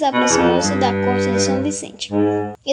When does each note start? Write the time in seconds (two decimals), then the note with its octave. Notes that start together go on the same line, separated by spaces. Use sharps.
0.13 B2
0.30 E2
0.38 F2
0.63 G2
2.11 G#2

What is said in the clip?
aproximou-se da costa de São Vicente e